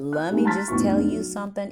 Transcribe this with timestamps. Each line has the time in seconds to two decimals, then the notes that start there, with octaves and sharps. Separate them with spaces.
0.13 F#6
0.30 G#3 A3 C4 D#4 G4 G#4
0.45 A5 A#5 C6 F6 A6 B6
0.68 F1 A2 B3 F#4 C#6
0.88 F1 B3 D4
1.11 F#3